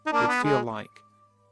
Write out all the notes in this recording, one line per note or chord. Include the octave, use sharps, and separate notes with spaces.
D#4
A#3 D4
B3
G#3